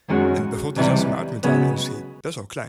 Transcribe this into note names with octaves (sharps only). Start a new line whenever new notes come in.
F#2 D#3 G#3 C#4 F#4
C#2 C3 E3 G3
C#2 C#3 F#3 B3